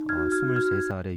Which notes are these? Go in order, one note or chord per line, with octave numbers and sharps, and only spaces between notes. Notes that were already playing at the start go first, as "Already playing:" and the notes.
Already playing: D#4
F6 G#6
F#4
F6 G#6
F#4
F6 G#6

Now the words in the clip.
어, 23살의